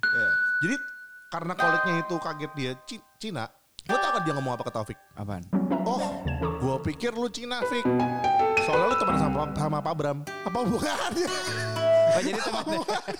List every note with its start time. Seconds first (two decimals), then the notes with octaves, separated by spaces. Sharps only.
0.03 F#6
1.59 D#5 G5 C6
3.89 G4 D5 G#5
5.53 F#3 G3 B3 C#4 F#4
5.70 C#4 F4 B4 E5 A#5
5.99 C5 D5 F5 A5
6.25 D#2 C#3 G#6 E7
6.41 E3 C#4 A4 A#5 C#6 D6
7.62 B4
7.85 B2
7.99 G#5
8.24 G5
8.39 A4
8.57 D#7
8.73 B4
8.91 E6
9.09 C2
10.27 G4
11.27 F#4
11.47 A2
11.76 E4